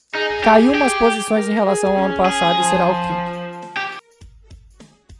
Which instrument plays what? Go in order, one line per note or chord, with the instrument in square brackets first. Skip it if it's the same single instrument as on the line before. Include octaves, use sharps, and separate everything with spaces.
[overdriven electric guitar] D#4 [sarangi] G#4
[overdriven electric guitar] G4
G4
[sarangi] A#4
G#4
C#4
[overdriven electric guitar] G#4
[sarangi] F3
[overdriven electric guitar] G4